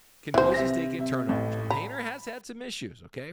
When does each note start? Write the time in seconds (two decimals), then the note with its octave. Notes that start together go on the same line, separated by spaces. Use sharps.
0.34 C2 E3 C5
0.54 C3 E5 A#6
0.99 C3 E5
1.29 A1 A2
1.71 A#5 B5